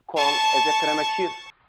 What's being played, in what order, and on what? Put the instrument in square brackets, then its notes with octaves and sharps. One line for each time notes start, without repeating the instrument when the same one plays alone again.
[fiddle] A5 C#6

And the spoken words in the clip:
call as a premature